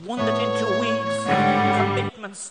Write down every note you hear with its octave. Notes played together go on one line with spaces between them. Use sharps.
A2 A3 B3 C#5
G#2 D3 G3 F#5